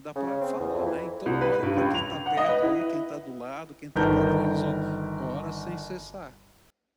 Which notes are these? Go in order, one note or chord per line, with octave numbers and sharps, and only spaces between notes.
C#3
C4
E2
F2
E3
C2
B4
G2
C#2
F7
F#5
D#5
B4
E4
G1 D#3 A#4 B4 A5 G6